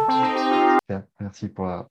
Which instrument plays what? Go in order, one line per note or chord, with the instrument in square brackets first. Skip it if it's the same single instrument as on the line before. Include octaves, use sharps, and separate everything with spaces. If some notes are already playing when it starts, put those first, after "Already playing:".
Already playing: [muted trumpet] A4
[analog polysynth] C4
D#4
[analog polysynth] D#4 [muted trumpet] G4
[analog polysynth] F4